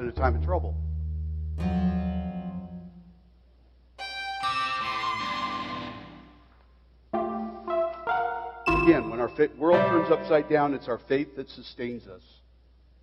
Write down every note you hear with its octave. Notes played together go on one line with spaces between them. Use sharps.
D#2
F2 F3 F#3
G5
C4 G4 D6 E6
A2 C6
E2 G2
A3 F4 G4
F4 E5
A#4 F5 F#5
G#1 E4 F4 G4 E7
G3 C5 D5 E5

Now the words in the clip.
in a time of trouble. Again, when our world turns upside down, it's our faith that sustains us.